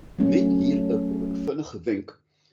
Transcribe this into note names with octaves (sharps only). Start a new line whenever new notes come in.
F#3 A3 C#4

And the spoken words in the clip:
net hier 'n uh, vinnige wenk.